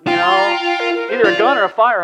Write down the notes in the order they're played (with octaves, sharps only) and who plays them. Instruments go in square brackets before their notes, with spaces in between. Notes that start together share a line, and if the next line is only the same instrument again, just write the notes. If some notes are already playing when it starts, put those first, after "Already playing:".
[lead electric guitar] F4 [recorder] G5
[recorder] C6
A#5
G5
G5
A#4
A#4
C5
[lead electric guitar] F4 [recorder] D5
[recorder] D5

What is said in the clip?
you know. Either a gun or a fire